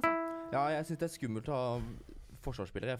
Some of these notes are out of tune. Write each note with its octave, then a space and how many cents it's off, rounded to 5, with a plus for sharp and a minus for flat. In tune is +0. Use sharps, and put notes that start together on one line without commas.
E4 +0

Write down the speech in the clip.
altså. Ja, jeg syns det er skummelt å ha forsvarsspillere